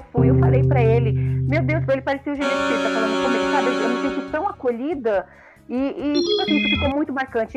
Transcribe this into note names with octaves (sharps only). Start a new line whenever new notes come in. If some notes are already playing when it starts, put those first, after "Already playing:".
E2 C3
F#3 G3 C#4
F4
G#4
G#3
E2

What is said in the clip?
fui, eu falei para ele, meu Deus, ele parecia o geneticista falando comigo, sabe? Eu me senti tão acolhida, e, e, tipo assim, isso ficou muito marcante.